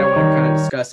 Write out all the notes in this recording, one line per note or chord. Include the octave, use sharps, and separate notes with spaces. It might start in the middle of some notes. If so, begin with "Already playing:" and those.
Already playing: G3 C#5
D#3